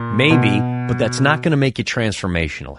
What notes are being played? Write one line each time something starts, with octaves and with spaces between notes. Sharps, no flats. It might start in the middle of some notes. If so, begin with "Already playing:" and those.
Already playing: A#2
B2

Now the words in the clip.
Maybe, but that's not going to make you transformational.